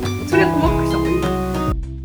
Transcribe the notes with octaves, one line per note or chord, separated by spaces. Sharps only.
D6
E3
G#3
C6
D#5
F#3
D#4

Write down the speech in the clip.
そそれは細かくした方がいいの？